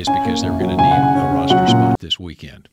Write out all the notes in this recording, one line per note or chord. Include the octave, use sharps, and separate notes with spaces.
C#4 G#5
A#3
F#2
F#3
C#3 G#5
F#5
C#3
G#5
C#4
C#4
F#3 F#5
A#2